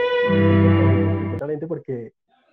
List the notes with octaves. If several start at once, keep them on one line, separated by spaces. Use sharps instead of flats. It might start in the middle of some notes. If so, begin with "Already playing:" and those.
Already playing: B4
G2 E3 G3